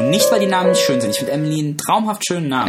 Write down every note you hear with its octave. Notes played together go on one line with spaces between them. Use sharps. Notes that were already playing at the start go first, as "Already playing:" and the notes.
Already playing: C#5 D#5
C5 D5
B4 C#5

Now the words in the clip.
Nicht, weil die Namen nicht schön sind. Ich finde Emily einen traumhaft schönen Namen.